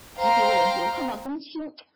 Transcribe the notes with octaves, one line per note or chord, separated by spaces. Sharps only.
C5 F5 G5 A#5